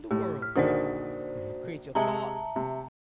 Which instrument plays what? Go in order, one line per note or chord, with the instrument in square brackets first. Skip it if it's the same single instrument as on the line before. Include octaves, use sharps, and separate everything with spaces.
[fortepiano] A2 [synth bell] G4
[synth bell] F6
[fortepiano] A#1 D3 D#3 [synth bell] F#4 C5 D5
[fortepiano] C3 G#3 [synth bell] E5 A5 A#5
[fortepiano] C3